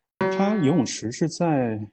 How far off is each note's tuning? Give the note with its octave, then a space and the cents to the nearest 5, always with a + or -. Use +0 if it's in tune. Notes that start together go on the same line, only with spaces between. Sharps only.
F#3 +40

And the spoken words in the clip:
它游泳池是在。